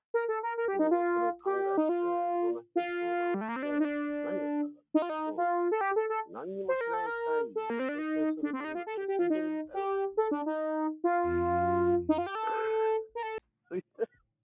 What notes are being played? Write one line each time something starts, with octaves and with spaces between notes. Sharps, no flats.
A#4
A4
A#4
A#4
G4
D#4
F4
G4
D#4
F4
F4
G3
A3
A#3
C4
D4
D#4
D4
D#4
F4
D#4
F4
A4
G4
A4
A4
C5
A#4
A4
A#4
A4
A#3
C4
D4
D#4
D4
C4
D4
D#4
F4
A4
G4
G4
F4
D#4
G4
A4
D4
D#4
F4
D#4
F4
G4
A4
A#4
A4